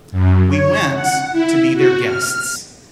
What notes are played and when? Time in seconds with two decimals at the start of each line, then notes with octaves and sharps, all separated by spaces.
0.12 F#2
0.48 C#5
0.93 F#5
1.32 E4
1.73 F#4
2.04 F6